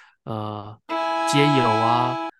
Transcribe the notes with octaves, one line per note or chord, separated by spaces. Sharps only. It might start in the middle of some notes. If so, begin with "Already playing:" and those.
E4 G#5